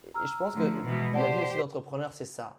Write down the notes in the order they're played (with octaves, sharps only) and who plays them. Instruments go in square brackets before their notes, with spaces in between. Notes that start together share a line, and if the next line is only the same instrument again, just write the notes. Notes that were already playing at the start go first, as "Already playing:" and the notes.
[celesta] A#5 E6 F6
[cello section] A2 D3 F3
B2 E3 G#3
[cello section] G4 C5 [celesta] D5 F#5 A5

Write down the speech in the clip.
Et je pense que la vie aussi d'entrepreneur, c'est ça.